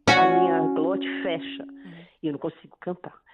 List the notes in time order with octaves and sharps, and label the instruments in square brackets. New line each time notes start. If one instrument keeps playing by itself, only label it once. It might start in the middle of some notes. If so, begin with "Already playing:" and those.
[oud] C#4 F#4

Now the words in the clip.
Uhum. A minha glote fecha uhum. e eu não consigo cantar.